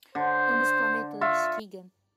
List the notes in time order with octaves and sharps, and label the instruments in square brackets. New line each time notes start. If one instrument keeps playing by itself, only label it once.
[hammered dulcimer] D3 [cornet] C5
[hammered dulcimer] F4 E5 C#6